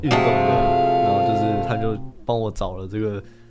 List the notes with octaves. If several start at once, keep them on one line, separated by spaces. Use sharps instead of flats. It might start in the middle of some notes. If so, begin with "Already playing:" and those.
C3 F3 G#3 A3 F#4 F5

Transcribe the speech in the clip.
运动的，嗯。然后就是她就帮我找了这个。